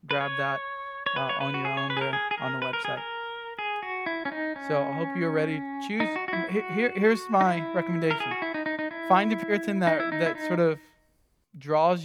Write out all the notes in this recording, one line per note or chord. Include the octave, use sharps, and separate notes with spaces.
B4
C#5
C#5
B4
C#5
B4
F#4
G#4
C#5
B4
G#4
A#4
G#4
G#4
A#4
B4
A#4
G#4
A#4
G#4
F#4
E4
C#4
D#4
C#4
D#4
F#4
F#4
E4
F#4
D#4
E4
A#4
G#4
F#4
E4
D#4
D#4
D#4
E4
D#4
E4
D#4
E4
D#4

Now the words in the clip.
grab that uh, on your own there on the website. So I hope you're ready. Choose. Here, here's my recommendation: find a Puritan that that sort of draws